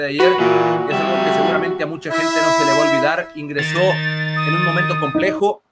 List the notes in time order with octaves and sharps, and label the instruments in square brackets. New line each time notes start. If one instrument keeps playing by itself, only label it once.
[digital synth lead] F#4 [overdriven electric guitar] B4
[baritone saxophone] A#2 [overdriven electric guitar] E3
[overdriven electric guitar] F2 E5 [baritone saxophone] G3
[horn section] E4 E5
[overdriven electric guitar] D#3 [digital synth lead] A6
[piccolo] D#6
[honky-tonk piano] D#4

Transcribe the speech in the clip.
de ayer es algo que seguramente a mucha gente no se le va a olvidar. Ingresó en un momento complejo,